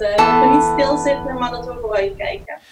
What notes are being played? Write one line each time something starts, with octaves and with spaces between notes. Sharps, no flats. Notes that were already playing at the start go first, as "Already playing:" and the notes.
E3 B3 A4 A5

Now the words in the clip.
Uh, dat we niet stilzitten, maar dat we vooruit kijken.